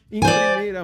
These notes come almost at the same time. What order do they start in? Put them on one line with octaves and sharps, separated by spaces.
G#5 C5 D5